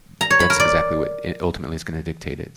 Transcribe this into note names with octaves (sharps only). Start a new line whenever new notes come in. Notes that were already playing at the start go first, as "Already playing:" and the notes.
A#5
C#5
B5
A#4
D5